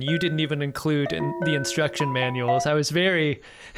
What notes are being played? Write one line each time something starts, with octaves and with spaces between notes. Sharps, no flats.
C#5
E5
F4
C#5
B5
G5
F5